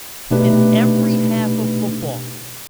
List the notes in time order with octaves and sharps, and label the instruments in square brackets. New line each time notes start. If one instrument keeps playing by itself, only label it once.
[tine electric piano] B2 A3 D4 D#4 G4 B4